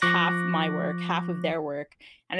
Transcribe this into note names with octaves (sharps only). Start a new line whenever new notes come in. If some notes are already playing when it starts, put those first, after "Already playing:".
F3 C#6 D6 F#6 A#6